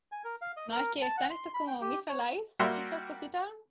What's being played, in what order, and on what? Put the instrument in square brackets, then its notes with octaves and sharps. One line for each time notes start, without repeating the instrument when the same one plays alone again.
[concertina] G#5
A#4
F5
D#5
A#4
A5
F#5
C6
B5
G5
G4
C#5
[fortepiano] G3 A#3 F#4 E5 C6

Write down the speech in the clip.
No, es que están estos como Mistral Ice, estas cositas,